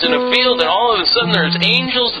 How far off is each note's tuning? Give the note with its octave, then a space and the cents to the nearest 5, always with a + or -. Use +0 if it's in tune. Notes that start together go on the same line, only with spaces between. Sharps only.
B3 +15
F#5 +5
F3 -30